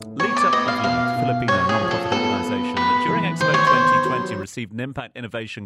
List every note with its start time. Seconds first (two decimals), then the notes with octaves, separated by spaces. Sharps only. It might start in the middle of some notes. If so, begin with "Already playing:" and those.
Already playing: A2
0.20 B3 C#5
0.37 D5
0.53 B3 D#5
0.68 F5
0.84 B2 F5
1.16 B2
1.48 C#4 C#5
1.69 G#4
1.80 F3
1.91 A4
2.12 B3 A4
2.45 B3
2.77 B3 B4
3.08 E3
3.40 D#3 C5
3.54 C#5
3.67 C5
3.72 B3
4.05 F#3